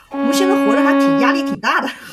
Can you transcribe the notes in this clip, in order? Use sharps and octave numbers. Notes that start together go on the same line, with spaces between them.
C#4